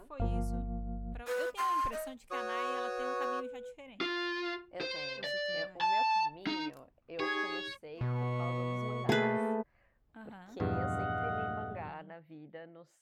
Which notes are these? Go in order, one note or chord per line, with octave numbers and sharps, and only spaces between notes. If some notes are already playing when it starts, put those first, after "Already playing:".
G1 F3 A#3 F5
B4
C6
D#5
F#4 B4 C#5 D#6
F4
C5
D5
A5
D#4
D#4 G4 G#4 C#5 C#6 G#6
B2 B3 C#6
A3 A#3 G#4 A4 B4
A#1 E2 G2 D#5 F5 F#5